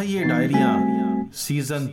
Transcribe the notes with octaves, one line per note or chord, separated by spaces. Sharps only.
E3 B3 D#4 A6 C7
G3 A3 C4 F#4 G#5 B6